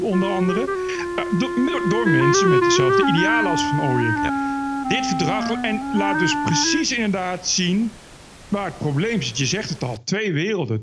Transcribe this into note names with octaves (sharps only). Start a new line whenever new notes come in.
F4
F#4
G4
F#4
G4
F#4
F4
E4
F4
G4
F#4
F4
F#4
G4
C#4
D#4
D4
D#4
D4
C#4
C4
A#3
B3
C4
C#4
D4
D#4
D4
D4
E4